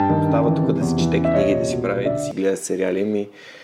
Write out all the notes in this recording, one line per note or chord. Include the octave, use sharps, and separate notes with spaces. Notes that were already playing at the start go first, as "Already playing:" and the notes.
Already playing: G2 G5 A5
D#3
C#3
E3
C3
E2
E3
C#3
E5
C2 C#5 D#5
A#2
B2
B2
D3 D5 E5